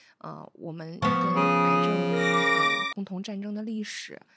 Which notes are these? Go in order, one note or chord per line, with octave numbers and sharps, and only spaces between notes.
F3 B3 C#6
C#3 D#6
A#4 D6 A#6